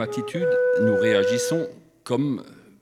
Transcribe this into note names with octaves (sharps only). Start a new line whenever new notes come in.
G#4
C5
B4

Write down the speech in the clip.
attitude, nous réagissons comme